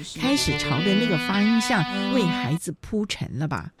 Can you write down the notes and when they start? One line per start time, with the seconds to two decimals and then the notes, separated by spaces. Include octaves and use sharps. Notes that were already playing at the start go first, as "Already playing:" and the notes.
0.23 E3 D4
0.37 B2
0.51 D3
0.65 D3
0.78 E3 B3
1.34 B3
1.89 G3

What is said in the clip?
开始朝着那个方向为孩子铺陈了吧？